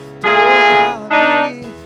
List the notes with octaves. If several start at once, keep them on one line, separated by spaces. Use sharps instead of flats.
A#2 A3 G#4
D4 D#4